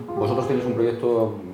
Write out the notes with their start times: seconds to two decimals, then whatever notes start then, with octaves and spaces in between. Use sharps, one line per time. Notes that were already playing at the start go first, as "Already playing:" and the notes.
Already playing: G#4
0.08 F4
0.17 G4
0.25 F4
0.33 G4
0.42 G#4
0.59 B4